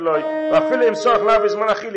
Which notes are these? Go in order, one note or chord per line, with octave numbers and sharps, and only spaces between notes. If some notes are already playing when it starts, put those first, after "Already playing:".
D#4 D#5
G#4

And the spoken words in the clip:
loy. Va'afil im sorach lav is manachil.